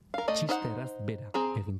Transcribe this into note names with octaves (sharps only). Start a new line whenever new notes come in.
A#4 F5
A3 D5 D#5
D#4 C5 F#5
C4 G#4 A#5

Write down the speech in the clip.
txiste erraz bera egin